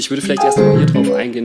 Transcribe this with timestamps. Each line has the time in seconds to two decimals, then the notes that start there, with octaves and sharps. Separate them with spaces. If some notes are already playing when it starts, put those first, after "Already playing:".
0.23 G3
0.37 G#4 F5 G5 G#5 D#6
0.56 D3 G3 A3 G#4 A4 C5
0.73 B2 D#3 F3
0.94 G#3 C#4
1.06 B4 C#5